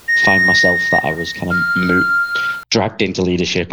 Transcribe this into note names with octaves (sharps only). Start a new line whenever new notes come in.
A#6
F6